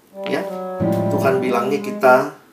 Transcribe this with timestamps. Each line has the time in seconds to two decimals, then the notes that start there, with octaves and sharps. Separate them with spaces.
0.13 G3
0.47 F#3
0.80 A2 F3 G3 G#3 C#4 E4
1.45 G#3
1.79 G#3
2.02 G#3